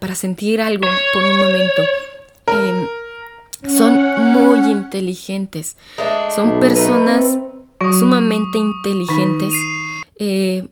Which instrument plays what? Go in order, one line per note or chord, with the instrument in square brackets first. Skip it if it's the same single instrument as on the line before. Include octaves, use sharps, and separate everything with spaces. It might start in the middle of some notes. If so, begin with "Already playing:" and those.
[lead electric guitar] C#5
[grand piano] A#4
[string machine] C#4 F#5
[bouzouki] G#3 A3 D4
[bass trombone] B1
[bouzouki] A3 D#4 B4
[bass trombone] C4
[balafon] F#3 F#4 [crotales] C#6 D#6
[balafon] D#3 D#4 [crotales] C#6
[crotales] C7 D#7 F7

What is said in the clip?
para sentir algo por un momento. Em, son muy inteligentes, son personas sumamente inteligentes, eh,